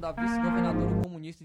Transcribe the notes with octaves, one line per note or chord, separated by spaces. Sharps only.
A#3
F3
G#1